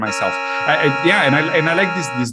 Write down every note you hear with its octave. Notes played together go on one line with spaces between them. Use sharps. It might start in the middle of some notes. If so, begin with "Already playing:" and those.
C#4 A#4 G#5 E6 F6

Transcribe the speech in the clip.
myself. I, I, yeah, and I and I like this this